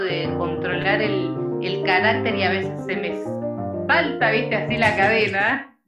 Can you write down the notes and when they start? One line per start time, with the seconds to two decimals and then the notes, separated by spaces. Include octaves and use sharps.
0.09 D3 A#4
0.24 F2
0.41 D#3
0.57 F2
0.72 D3
0.88 D4 F4
1.03 C3 D#4
1.20 C4
1.36 D3 F4
1.52 A#3
1.66 D3 G4
1.83 D#4
1.98 G#2
2.14 C4
2.31 G2
2.46 G3
2.63 D3
2.78 C4
2.84 G4
2.93 G3 G#4
3.09 D#4
3.25 A#2 C5
3.41 D4 D5
3.57 G2 F5
3.73 F3 D#5
3.89 F3 C5
4.04 F4 A#4
4.20 D3 C5 D5
4.36 A#3
4.52 D3 D#5
4.68 D2 D#5
4.84 F2
4.99 G3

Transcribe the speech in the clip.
de controlar el, el carácter y a veces se me falta, ¿viste? Así la cadena.